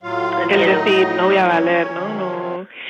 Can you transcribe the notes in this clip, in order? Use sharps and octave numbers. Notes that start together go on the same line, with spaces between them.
A2 F#3 F4 F5
D#4 D#5
C#4 C#5
C3 D#3 F#3